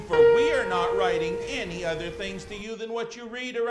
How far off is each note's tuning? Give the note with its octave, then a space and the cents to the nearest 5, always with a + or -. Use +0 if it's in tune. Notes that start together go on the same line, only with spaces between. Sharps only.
A#4 +5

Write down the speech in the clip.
For we are not writing any other things to you than what you read or